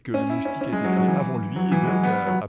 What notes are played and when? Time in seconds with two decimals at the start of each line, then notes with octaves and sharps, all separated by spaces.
0.14 C#4
0.30 E4
0.45 C#4
0.61 C#4
0.73 G#3
0.85 F#3
0.96 F#3
1.08 E3
1.56 F#3
1.72 E3
1.84 G#3
1.88 F#3
2.03 B3
2.27 F#3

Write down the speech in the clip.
que le moustique a été créé avant lui et donc a